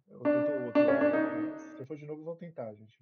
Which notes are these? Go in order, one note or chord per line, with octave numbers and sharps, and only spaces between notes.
D4
D4
C#4
D4
D#4